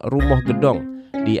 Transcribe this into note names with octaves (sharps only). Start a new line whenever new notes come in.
C2 C3 D#6 G#6 A#6
C#3 G#3 C4 F4
C4
C#4 E4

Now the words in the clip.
rumah gedong di